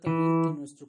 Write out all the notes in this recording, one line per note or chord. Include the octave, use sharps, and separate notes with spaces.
E3